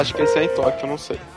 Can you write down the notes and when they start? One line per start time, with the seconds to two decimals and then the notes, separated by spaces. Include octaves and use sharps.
0.15 C5
0.21 A#4
0.37 C5
0.63 E5